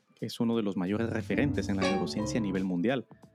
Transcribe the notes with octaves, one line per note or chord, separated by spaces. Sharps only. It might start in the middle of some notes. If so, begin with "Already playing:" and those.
G2
G1 D#2 B3 D4
D2 G#3 A3 F#4 C#5 G5
C#2 C#3 D#4 C5 B5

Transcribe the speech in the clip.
es uno de los mayores referentes en la neurociencia a nivel mundial.